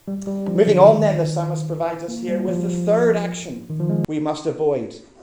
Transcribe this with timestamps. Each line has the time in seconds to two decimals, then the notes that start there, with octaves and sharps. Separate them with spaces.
0.08 G3
0.27 G3
0.48 F3
0.67 D3
0.88 D#3
2.08 A#3
2.28 G3
2.48 F3
3.70 D#3
3.80 F3
3.90 G#3